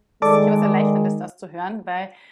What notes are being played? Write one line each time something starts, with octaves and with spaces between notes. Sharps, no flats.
D#3 G#3 A4 D5 D6